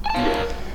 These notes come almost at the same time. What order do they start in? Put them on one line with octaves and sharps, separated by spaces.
G#5 A5 F5 C#5 A#4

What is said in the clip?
Yeah.